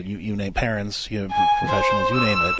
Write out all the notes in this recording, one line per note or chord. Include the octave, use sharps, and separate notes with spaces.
G#5
C5
E6